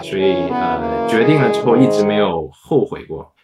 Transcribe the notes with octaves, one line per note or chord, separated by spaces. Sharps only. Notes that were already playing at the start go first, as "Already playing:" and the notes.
Already playing: F#2 C#3 E3
C#4
B3
A#3
G#3
G#2 D#3 G#3